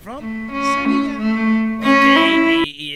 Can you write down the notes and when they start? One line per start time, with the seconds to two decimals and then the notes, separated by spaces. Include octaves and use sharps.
0.20 A3
0.53 C#4
0.86 A3
1.18 A3
1.83 C#4
2.16 E4